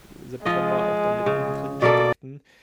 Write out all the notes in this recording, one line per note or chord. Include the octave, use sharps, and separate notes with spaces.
F3 G#3 F4 D#5
C#3
B2 A#3 A4 D5